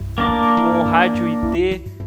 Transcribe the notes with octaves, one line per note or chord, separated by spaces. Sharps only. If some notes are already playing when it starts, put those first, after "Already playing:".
A#3 D4 A#4 D6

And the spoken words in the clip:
com o rádio IT.